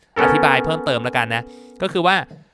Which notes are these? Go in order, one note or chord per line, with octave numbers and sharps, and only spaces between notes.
B3 C#4 A4 A#4